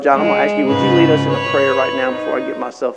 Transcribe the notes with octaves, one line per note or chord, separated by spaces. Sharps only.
G#3
G#2 C#3 B4
B4 C#5
D#4